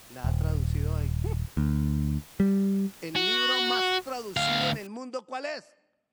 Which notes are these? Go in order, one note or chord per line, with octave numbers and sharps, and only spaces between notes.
D#1
D2
G3
F#4
D2 F5